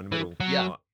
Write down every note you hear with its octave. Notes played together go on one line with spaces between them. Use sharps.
E3
F#3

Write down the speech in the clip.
in the Middle. Yeah.